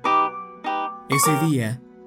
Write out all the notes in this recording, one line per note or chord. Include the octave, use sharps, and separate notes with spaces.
D#4 G4 B4 D6
D#4 G4 B4
C#6
G4 A#4 C#5 D6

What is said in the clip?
Ese día